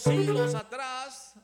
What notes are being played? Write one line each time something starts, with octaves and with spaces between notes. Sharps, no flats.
D3 B4
G4
G#4
B4